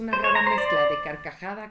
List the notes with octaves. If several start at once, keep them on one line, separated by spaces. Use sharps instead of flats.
C5
C#5
A#5
C5
D5